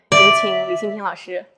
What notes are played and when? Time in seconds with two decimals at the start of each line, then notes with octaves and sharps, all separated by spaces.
0.12 D5 E5